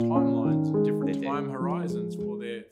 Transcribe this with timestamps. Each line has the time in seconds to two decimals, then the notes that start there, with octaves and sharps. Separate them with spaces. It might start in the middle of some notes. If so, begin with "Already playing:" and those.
Already playing: A#2
0.15 C#4
0.45 D#3
0.74 G#3
1.02 C#4
1.31 G#3
1.60 F3
1.90 G#3
2.19 G#3